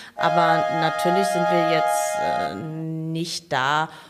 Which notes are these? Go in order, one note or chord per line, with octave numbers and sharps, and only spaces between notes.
D#5 F5 G#5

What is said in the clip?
Aber natürlich sind wir jetzt äh, nicht da,